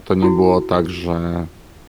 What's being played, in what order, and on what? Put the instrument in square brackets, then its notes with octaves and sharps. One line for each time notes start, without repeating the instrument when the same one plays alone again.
[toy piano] E4 F#4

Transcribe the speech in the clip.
to nie było tak, że